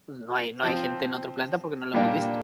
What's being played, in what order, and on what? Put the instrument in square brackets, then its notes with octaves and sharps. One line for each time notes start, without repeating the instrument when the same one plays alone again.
[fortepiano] F3 C4
A#2 G3 A#3 D4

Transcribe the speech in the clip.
Pues no hay, no hay gente en otro planeta porque no lo hemos visto,